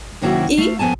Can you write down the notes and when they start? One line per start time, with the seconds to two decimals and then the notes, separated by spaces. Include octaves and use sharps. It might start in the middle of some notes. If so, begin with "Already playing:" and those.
0.22 F#2 C3 D#3 A#3 E4 F#4
0.57 A3 F5
0.79 F2 B3 G#5 A5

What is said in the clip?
y,